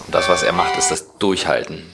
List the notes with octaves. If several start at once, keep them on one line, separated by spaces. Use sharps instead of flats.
C#5 G5 D6 A6
G4 F#5 B5 C6